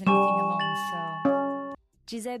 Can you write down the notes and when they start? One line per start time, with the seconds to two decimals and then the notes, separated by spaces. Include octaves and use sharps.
0.07 G3 G#5 C#6 E7
0.60 A6 F#7
1.25 C#4